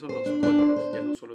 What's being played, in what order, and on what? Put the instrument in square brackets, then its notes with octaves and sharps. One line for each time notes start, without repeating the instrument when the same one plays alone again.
[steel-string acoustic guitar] C5
D4
D4
C5
C5
D4